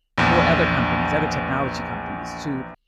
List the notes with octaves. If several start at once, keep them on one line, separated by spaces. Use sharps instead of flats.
A#1 E2